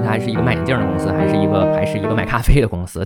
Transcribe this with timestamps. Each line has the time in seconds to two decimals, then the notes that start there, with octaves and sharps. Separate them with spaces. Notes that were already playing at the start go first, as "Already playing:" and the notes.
Already playing: B2 G3
0.35 E2 E3
0.77 D#3 C4
1.20 G3
1.61 D#4
2.04 A3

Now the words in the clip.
它还是一个卖眼镜的公司，还是一个还是一个卖咖啡的公司？